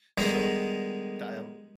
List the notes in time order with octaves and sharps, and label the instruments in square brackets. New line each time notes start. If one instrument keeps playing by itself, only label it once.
[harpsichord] D3 D#3 G3 G#3 B3 D#4